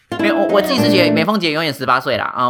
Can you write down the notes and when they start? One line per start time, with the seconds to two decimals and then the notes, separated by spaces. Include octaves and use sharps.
0.12 F4
0.19 D4 E4
0.49 F#3 D#4
0.78 A#2 D4
0.98 D4
1.06 A3